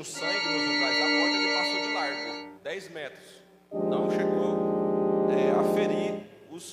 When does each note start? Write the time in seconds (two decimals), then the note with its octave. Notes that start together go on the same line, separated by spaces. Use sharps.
0.17 D4 A#4 F6 B6 C#7
3.74 D#2 F3 G#3 D4 G4 D#5